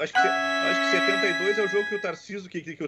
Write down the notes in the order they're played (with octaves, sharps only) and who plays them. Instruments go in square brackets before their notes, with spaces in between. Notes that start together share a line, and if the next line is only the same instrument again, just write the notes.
[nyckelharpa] C#4 E5 [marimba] F#5 F#6 [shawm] G#5 [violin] B6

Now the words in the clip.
Acho que, acho que 72 é o jogo que o Tarcísio, que, que, que o